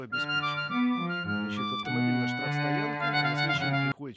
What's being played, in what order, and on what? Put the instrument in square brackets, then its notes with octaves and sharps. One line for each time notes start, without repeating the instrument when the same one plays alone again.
[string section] D3 [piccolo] F6
[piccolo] F6
D6
F6
[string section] B3 [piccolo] D6
[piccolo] D6
[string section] F3
[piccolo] F6
[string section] G#2 [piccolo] F6
[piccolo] D6
[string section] B2 [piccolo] F#5
[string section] D3
[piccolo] F5
F#5
F5
F#5
F5
[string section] C#3 [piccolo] F#5
[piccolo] F5